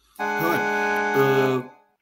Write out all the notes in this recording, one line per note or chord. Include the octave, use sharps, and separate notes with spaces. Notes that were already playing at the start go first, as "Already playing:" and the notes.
G#3 D4 F#5 G#5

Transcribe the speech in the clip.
Hele, uh,